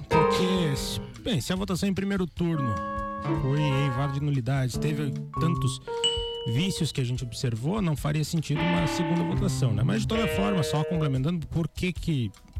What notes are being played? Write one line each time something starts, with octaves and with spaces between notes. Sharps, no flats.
G3 G#3 A#4 C5
G#3 D#4 C#5
D3 E4 C5 A#5
C#4
D3 A3
C3 C#6
A#4
F#7
D4 E4 D5 A5
C3
A#4 D#5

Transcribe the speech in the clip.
Porque, bem, se a votação em primeiro turno foi eivada de nulidades, teve tantos vícios que a gente observou, não faria sentido uma segunda votação, né? Mas de toda forma, só complementando, por que que